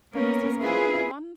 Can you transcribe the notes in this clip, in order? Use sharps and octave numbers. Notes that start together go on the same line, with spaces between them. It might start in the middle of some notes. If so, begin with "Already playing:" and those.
A#3 B3 C#4 A#4
C4 E4 F4 G#4 B4